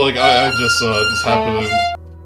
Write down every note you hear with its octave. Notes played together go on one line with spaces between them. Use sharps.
F#5
F6
F6
A3
F5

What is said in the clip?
like I, I just uh just happen